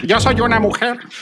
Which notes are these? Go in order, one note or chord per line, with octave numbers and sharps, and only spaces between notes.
G1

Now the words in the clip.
Yo soy una mujer.